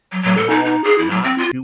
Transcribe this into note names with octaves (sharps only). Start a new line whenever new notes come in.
F#3
F#3
A4
D#4
D#4
G#4
E4
F#3
C4
F4